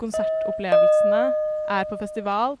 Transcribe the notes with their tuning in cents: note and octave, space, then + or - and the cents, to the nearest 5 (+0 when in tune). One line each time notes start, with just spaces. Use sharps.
D#5 +40
D#5 -25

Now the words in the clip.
konsertopplevelsene er på festival